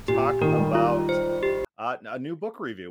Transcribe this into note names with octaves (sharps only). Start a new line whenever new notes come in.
A#2 G4
A#2 D#3 A#4
D#3 G3
F4
C5
G4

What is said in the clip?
talk about uh, a new book review.